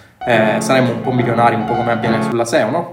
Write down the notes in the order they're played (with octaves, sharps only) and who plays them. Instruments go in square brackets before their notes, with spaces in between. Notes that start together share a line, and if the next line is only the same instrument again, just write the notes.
[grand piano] F#5
C#3 F3 A3 F5
F#5
C#3 F3 A3 F5
F#5
F5
F#5
C#3 F3 A3 F5